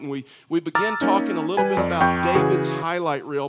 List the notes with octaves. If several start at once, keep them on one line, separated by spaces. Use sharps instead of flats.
A#5 D6 E6 F6 A6
A#3 C#4 D#4
G3 B4 G#5
F2 D5
F2 G5 C#6 G6
C#3 E3 F#4 G#4